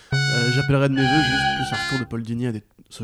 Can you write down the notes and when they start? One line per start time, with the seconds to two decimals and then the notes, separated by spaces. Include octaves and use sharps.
0.12 C#3 F#5
0.97 C#2 G5 G#5 F#6
1.73 F4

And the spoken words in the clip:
Euh, J'appellerais de mes voeux juste plus un retour de Paul Dini à des- ce